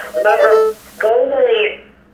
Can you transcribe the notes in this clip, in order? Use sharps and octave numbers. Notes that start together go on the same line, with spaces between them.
D#5
G#5
D5
A4